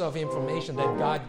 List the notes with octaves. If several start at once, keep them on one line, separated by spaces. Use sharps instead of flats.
C3 E3 C5
B2 D#3 F4 G#4
G3 G#3 A#3 D#4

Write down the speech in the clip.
of information that God